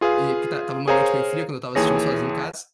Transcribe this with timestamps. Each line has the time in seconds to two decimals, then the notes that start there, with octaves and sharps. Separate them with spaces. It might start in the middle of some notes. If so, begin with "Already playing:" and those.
0.01 F4 G#4 B4 F5
0.88 G#4 A#4 C5 C#5 F5 A#5
1.75 D#2 E3 G#4 C#5 A#6